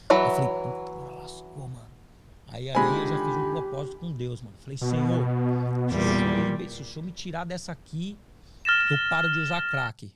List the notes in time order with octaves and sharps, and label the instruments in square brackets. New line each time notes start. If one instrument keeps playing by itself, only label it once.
[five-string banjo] E3 F#3 B5
[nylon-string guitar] D3 D#3 F4 [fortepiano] G#3 C4 [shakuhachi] G4 [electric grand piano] G#5 B5
[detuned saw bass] B2
[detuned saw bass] E2 [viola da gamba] A#2 G3
[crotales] F6 A6 A#6 E7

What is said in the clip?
Aí eu falei, puta, agora lascou, mano. Aí ali eu já fiz um propósito com Deus, mano. Falei, Senhor, se o senhor me liber... se o senhor me tirar dessa aqui, eu paro de usar crack.